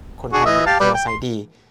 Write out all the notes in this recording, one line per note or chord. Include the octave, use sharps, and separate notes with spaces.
D4 F#4 G#4
E3 D#5 E5
G4 F5 A5
G3 B4 D5
G5
C6